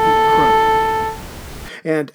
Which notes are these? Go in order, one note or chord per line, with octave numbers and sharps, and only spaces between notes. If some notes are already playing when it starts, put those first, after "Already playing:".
Already playing: A4